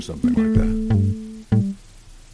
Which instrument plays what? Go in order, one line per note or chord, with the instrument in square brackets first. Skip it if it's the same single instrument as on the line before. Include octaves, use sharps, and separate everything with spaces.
[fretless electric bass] B3
A3
[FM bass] A2
G2
[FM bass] A2 [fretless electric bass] G3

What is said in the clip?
something like that.